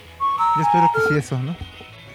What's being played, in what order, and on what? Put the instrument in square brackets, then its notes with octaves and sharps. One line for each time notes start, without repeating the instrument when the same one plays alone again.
[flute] C#6
[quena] A#5 [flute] E6
[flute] G#5
[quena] A4 [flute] F6